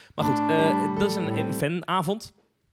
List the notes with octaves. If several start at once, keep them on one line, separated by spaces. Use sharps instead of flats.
A2 D4
G3
A4
A2
C4